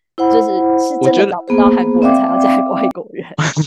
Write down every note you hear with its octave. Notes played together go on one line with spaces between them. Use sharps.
E4 C5 F#5 B5
A#3 B3 G#4 C5
C4 D5 E5 F5 G5 D6